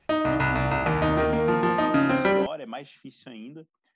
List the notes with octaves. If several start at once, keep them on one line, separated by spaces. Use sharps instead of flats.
D#4
C2
C2
C2
C2
D#2
D#4
D#3
A#3
F3
F3
D#4
C#3
C4
G3